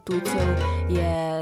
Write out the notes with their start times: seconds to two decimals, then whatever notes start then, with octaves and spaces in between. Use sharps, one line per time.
0.11 F3 G3
0.25 B3 C#4 G#4
0.38 E2 C3 D#3 F3
0.57 D#3 C#4 B4
0.95 D#3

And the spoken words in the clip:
tujcev, je